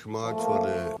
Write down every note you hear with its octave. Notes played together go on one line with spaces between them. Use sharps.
F3
A3
A#3
A3